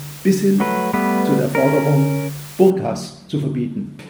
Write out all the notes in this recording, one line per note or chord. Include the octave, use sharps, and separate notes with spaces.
F#3 A3 B4
G3 A3 B3 B4
C#4 A#4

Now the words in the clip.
bis hin zu der Forderung, Burkas zu verbieten.